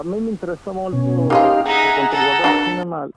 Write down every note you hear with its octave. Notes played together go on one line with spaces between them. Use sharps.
B2 C#4
A#3 C#4 D#4 F4 G4 F5
D#4 G#4 E5 F#5 A#5
A4
D4 F#4 A#4